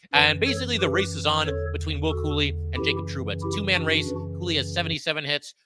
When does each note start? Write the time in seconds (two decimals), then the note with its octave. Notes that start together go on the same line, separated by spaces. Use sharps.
0.13 F#2 E3 B4 D5
0.46 A4 C#5
0.79 G4 B4
1.45 E2 D3 A4 C#5
2.10 F#4 A4
2.76 F#2 C#3 E3 E4 G4
3.42 E4 G4
3.75 D4 F#4
4.08 F#2 C#3 E3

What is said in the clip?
And basically, the race is on between Will Cuylle and Jacob Trouba. It's a two-man race. Cuylle has 77 hits.